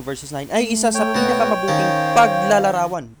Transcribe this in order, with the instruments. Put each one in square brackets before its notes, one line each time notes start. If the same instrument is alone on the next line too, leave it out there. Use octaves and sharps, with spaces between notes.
[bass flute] A3
[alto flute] A4 [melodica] C#5 G5
[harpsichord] B2 F#4 [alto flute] C5
[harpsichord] D#3 C#4 [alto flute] C5 [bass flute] F5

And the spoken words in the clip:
verses 9 ay isa sa pinakamabuting paglalarawan